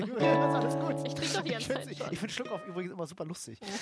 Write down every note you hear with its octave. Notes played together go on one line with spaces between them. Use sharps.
D3 C#4 E4 A5
D#5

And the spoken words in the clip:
Das ist alles gut. Ich trinke doch die ganze Zeit. Ich finde Schluck auf übrigens immer super lustig.